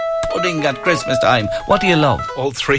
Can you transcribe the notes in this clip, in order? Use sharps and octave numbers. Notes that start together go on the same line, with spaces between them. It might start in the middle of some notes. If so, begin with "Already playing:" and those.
Already playing: E5
D#5
E5
D#5
A3 C#4 G#4
C#5
E5
G#5
C#4 F#4 A4 F#5
A5
G#5
F#5
E5
B4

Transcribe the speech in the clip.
pudding at Christmas time? What do you love? All three.